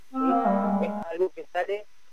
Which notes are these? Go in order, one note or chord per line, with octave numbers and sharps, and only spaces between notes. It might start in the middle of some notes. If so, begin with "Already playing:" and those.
C4
A#3
G3
G#3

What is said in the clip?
¿sí? Es algo que sale